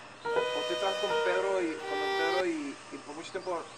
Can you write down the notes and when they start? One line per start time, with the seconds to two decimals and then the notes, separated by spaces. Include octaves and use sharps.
0.25 A#4
0.36 B4 D#5
1.10 A#4
1.83 G4